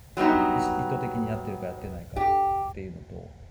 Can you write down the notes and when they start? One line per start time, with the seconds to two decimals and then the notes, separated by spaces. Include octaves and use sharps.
0.17 F#3 G3 B3 D#4
2.16 G4